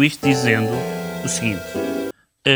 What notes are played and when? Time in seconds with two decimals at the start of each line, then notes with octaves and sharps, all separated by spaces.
0.23 C4 A4 C#5 D5 F#5
0.73 E2 F3 A#4 C5 E5 G#5
1.74 B3 C#4 E4 G4 G#4